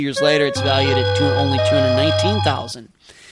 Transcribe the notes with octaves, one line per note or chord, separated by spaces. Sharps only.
C#5
G2 C4 G#5
B4
D#5